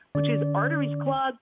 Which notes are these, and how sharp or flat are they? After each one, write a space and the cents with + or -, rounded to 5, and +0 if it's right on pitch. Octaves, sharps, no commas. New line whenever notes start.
D3 +15 C#4 +45 D5 -25